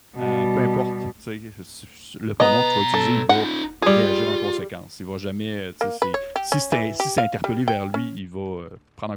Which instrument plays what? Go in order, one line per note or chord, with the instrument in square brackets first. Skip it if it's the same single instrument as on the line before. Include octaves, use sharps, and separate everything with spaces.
[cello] B2 G3
[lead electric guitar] B2 A#5 [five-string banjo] B3 D#5
[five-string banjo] A4
[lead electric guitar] D#4 F4 [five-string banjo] F#5
[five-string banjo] G3 G#4 [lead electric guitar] F4
[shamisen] A#3
B4
C#5
G4
C#4
E3
G4
F5
G3
G5
C#4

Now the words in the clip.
Euh, peu importe, le pronom que tu vas utiliser, il va réagir en conséquence. Il va jamais, euh, si c'est si interpellé vers lui, il va euh, prendre en